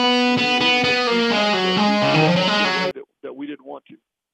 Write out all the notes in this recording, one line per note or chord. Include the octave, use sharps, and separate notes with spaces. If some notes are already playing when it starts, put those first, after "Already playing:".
Already playing: B3
B3
B3
B3
A#3
G#3
F#3
G#3
C#3
D#3
F3
F#3
G#3
F#3